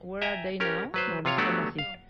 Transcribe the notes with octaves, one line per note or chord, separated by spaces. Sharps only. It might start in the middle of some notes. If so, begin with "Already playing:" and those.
E5 G5 G#5 A#5
C#4 G4 A#4
F#3 B4 C5
C3 F4 C#5 F5
F#3 A3 B3 D4 F#4 G4
F5